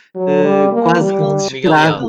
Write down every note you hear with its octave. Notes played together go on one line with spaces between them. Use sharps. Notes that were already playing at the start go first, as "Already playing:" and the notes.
F#3
G3
A#3
G3